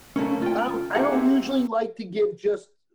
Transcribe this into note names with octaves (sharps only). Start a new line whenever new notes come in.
C#3 A3 A#3 C#4
F4 G5
A#3 D#4 G4 G#4 E5 F#5
C4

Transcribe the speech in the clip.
Um, I don't usually like to give just